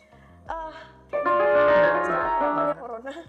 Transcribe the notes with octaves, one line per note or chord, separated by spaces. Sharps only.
D5
F4
G#4
D4
D#4
C#5
F4
E5
A#5
D4
E5